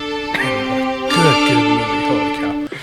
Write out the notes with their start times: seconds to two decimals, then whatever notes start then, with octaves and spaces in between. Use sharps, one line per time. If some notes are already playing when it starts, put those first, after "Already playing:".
Already playing: D4 A4
0.38 C4 G4
1.07 D4 A4 D6 F6
1.77 D4 A4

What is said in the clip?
Man, what a good, good movie. Holy cow.